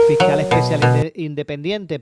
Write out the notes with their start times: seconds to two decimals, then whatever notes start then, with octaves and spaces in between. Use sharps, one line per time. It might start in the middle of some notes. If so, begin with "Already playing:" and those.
Already playing: A#4
0.20 F#3
0.51 B2
0.82 B2